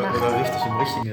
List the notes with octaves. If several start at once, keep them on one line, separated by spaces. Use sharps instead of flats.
F#1 F#2 F#3 A#3 C#6
G#5
F#5
D#5
F#5
A#5
C#6
C#3 A#5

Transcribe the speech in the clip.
gemacht. Oder richtig im richtigen